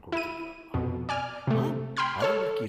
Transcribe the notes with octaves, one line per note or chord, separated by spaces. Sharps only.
E4 D#7
F2 B2
D5 G#5 F6
C3 A3
G5 B5 C6 F6 G#6
A4 C#5 F6